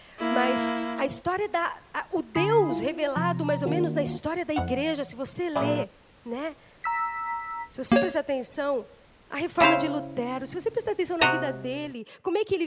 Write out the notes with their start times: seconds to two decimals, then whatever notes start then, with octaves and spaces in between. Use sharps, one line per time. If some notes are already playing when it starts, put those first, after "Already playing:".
0.19 A#3 E4
2.35 D3 G#5 B5 D#6 C7
2.69 E4 F4
3.15 C3 F3 A#5
3.65 D#3 A#3 D4 F4 F#4
4.56 F2 E3 F#5
5.56 A#2 F#3 E4 G#4 D5
6.84 A#5 E6 B6
7.92 A#3 C#5
9.60 C#3 E4 C5 F5
11.21 C3 F#4 D#5 A#5